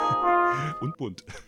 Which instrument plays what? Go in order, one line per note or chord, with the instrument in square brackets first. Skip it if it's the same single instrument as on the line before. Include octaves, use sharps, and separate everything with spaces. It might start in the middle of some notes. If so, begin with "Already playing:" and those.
Already playing: [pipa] F3 A#3 D#4 G#4
[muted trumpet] F4